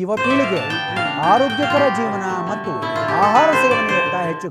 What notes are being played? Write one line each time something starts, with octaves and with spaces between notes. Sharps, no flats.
B2 C5
D5
B2 E5
F5
D4 A5
B3 G5
B2
F5
D4
B2 G5
B2 G5
G5
B2 F5
F4
B3 G4
B2
B2
A3
D3
A3
D3 E4
D3 F4
G4
D3
A4
D3 B4
D3 C5
D3 D5
D3 C5
D3
D3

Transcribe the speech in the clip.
ಯುವ ಪೀಳಿಗೆ ಆರೋಗ್ಯಕರ ಜೀವನ ಮತ್ತು ಆಹಾರ ಸೇವನೆಯತ್ತ ಹೆಚ್ಚು